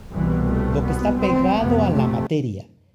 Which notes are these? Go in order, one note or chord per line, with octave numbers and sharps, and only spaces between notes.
C2 B2 E3
A3
B3
C4
F2 C3 B3
A3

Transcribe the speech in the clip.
Lo que está pegado a la materia.